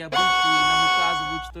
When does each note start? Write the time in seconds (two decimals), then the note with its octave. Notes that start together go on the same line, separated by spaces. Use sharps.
0.13 F#5 C#6